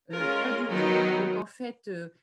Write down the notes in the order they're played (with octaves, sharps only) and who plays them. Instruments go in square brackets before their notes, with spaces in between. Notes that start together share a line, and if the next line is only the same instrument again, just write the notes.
[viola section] G#3 C#4 F4 A#4
D#3 F#3 B3 D#4